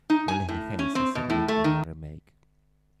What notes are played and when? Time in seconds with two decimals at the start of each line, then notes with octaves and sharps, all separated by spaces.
0.10 D#4
0.28 G#5
0.49 A2
0.79 C#4
0.95 C4
1.15 B2
1.30 A2
1.48 A3
1.64 D#3